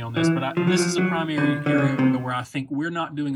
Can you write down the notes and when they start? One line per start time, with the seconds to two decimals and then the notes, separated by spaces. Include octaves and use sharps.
0.17 E3
0.57 F3
0.67 F#3
0.77 F3
0.98 F#3
1.38 D3
1.66 D3
1.78 C#3
1.99 C3